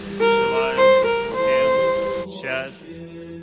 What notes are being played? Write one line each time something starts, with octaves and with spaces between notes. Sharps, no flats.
A#4
C5
A#4
C5